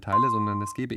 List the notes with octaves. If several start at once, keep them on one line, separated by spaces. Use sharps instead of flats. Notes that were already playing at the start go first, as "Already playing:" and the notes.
C6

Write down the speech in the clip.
Teile, sondern es gebe